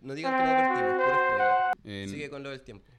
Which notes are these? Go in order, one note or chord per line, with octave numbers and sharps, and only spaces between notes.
C4
F#4
C5
F#5